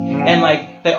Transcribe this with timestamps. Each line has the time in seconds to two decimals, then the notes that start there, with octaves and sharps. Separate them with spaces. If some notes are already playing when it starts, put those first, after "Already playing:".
Already playing: A2 F3 A#3 C#4
0.18 F#5 G#5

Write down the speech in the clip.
Mm. and like that.